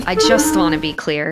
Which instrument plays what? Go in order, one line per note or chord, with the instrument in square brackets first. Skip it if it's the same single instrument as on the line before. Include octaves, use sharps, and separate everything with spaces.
[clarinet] A4
D#4
C5
D4
D#4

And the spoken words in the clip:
I just want to be clear.